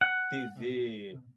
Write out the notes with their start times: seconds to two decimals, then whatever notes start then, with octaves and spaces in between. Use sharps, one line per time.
0.01 F#5